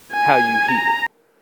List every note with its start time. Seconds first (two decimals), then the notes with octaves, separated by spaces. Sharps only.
0.12 G#5
0.69 A#5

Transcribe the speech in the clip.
how you hear.